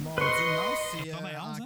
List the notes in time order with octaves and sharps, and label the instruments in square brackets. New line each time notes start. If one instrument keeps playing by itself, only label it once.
[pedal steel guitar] B4 C#6 [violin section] D#5 C6